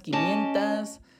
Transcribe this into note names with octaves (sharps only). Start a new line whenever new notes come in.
C#4 G4 D#5 A5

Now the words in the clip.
500.